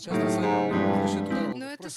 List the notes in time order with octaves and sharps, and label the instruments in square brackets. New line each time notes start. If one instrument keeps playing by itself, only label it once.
[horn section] A2 [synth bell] F#3 A#3 D#4 G4
[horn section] G#2
[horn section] G2 [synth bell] F3 G#3 C4 E4
[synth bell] G#3 C4 E4